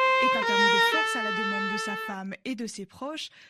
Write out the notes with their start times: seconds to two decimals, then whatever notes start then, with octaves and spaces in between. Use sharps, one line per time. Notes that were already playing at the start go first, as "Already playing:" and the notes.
Already playing: C5
0.44 A#4
0.96 A4